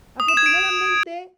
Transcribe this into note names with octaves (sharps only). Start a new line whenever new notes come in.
D#6
E7
G#6
D7